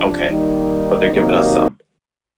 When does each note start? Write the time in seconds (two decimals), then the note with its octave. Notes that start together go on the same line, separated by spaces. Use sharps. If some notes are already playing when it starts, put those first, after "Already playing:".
Already playing: F2 C3 F3 D4
0.26 D#3 G3 A#3 D#4
1.11 C3 D#3 F#3 A#3 D#4